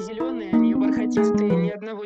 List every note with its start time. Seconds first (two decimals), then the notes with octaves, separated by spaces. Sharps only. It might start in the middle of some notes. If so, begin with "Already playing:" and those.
Already playing: A4
0.20 E4
0.53 A#3 D#4
0.75 C4
0.85 D#4
0.97 B3
1.17 A3 G#4
1.34 G#3
1.50 F3 B4